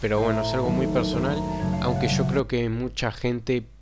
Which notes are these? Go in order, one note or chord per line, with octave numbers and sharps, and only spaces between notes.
A2 A3 C5
A#5
A5
D#2 D#3 F#3 A3 A#4
A4
A#4
F#2 D#3 A3 C5
A#5
A#5
A5
F#2 C#3 F#3 A3 C#5
F5
A5
F#5
C2 A#2 F#3